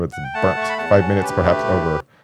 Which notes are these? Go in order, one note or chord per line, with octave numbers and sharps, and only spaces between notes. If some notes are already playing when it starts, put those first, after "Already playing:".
F#5
G5
A3 F#5 A5
A3
C#6
B5
E2 F#5 A5
C#4
D2 G4 B4
A3
D2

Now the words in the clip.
But it's burnt, five minutes perhaps over.